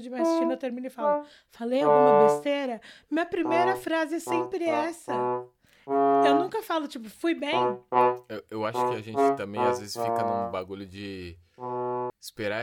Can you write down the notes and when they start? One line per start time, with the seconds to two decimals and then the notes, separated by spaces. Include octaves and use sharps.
0.19 E4
1.00 D4
1.82 D3
3.45 B2
4.26 B2
4.67 A#2
5.08 B2
5.89 C#3
7.52 B2
7.92 B2
8.74 B2
9.15 C#3
9.56 B2
9.97 A#2
11.59 B2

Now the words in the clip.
de mim assistindo, eu termino e falo: Falei alguma besteira? Minha primeira frase é sempre essa. Eu nunca falo, tipo, fui bem. Eu, eu acho que a gente também às vezes fica num bagulho de esperar